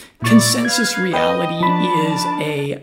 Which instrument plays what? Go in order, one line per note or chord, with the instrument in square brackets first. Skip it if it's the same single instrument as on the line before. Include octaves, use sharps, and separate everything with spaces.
[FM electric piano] A#2 C#6 A6 [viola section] E4 D5
[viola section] B4 F5 [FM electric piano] G#6
[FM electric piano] B4 G5 [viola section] D#5
[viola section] D#3 D4 A5 [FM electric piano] F3 B5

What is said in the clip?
Consensus reality is a